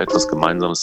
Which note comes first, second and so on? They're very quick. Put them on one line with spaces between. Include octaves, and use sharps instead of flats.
G4 C5 D#4